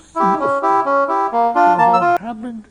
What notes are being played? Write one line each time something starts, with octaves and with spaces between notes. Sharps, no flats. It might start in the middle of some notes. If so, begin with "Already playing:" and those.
E4 G4
C#4
E4 G4
C#4
E4 G4
A#3
D4 F4
A#3 A5
E6
F4